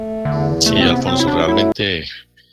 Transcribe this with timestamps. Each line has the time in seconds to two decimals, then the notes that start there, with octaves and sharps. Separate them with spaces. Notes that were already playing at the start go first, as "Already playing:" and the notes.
Already playing: A3
0.25 E2 D3
0.66 C3 A3
0.81 C4
0.86 B3
1.07 F#3 C4
1.20 E4
1.27 D4
1.47 A3 E4